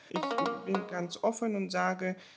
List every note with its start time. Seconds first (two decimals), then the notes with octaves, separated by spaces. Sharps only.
0.16 D#4
0.23 C#4
0.31 A#3
0.38 C#4
0.46 A#3
0.75 G#3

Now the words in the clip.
Ich bin ganz offen und sage,